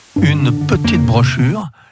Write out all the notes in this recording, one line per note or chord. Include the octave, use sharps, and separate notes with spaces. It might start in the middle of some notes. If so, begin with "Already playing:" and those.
G2 D4
D3
D3
F2 A#3
C3
C3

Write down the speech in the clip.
une petite brochure